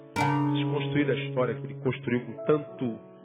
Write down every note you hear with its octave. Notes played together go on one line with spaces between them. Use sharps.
C#3 D4 A#4